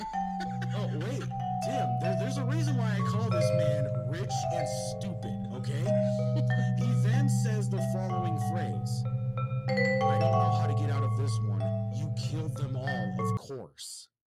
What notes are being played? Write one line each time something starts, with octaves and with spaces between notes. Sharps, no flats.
A5
F#3 G5
B2
F#3
C3
G5
F#3 F#5
E5
B2 F#5
F#3 E5
B2
F#3
A2
C3 D#5
C5
D#5
C3
C3
C3 G5
F#5
E5
D#5
F#3 C5
A2
G3
B2
G3 D#5
B2
F#3
B2
G3
B2
G3 E5
A2 F#5
G3 F#5
B2
C3
C3
G3 C5
B4
C5
A2 G5
E5
A2 F#5
A2
A2
A2
G3 E5
B2
C3
C3
F#3
A2